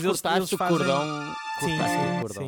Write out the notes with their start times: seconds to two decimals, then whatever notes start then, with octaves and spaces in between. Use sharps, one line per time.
0.52 D6 D#6 F6
1.14 A5
1.76 F3 D4